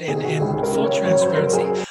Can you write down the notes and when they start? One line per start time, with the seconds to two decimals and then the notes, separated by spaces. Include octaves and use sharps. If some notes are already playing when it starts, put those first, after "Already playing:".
Already playing: D#3
0.08 C3 G#4
0.25 F#4
0.40 C#2 G#4
0.63 A#4
0.73 C#3
0.84 C#5
1.05 F#2 C#5
1.21 C5
1.37 F#2 A#4
1.53 G#4